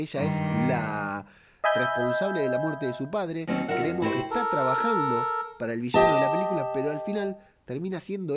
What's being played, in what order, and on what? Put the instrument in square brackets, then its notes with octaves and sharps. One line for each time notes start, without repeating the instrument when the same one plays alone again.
[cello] G2 D#3
[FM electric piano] D#5 E5 G#5 B5 G6
[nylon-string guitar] D#2 F#3 C4 C#4 D#4
F4 F#4 A#4 E5 F#5
F2
E4 F#4 G4 A#4 C5
[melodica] A4 A#4
[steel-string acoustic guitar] G4 D#5 A5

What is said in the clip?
ella es la responsable de la muerte de su padre, creemos que está trabajando para el villano de la película, pero al final termina siendo